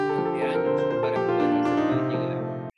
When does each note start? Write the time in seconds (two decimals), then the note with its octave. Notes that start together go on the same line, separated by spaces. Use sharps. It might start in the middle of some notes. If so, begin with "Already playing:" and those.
Already playing: D3 G4
0.09 A4
0.18 F3
0.26 A4
0.41 C4 A4
0.55 A#4
0.66 D3 C5
0.78 C5
0.91 A#2 C5
1.03 A4
1.16 F3 G4
1.29 F4
1.40 A#3 D4
1.52 D4
1.65 A#2 D4
1.77 D#4
1.89 C3
2.14 F3
2.39 A3